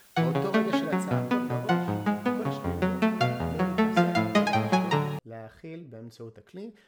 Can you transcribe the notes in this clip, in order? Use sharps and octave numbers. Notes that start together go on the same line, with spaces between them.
E3 F#5
C#3
A3
C#4
F#3
B2
B3
B2
F3 F#5
G#2
G#3
B3
C#3
F2
F#3
A3
B2 F5
E2
F#3
A3
F3 F5
A2 F5
G#3 D#5
G#5
A2 G5
F#3 G#5
D3 A#5